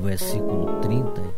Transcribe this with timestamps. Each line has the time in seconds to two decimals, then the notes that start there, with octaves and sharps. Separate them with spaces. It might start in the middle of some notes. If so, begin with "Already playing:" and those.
0.21 F#3
0.30 E3 G#3 A3 C#4 E4 G#4
0.49 F#4
0.67 A4
1.06 G#4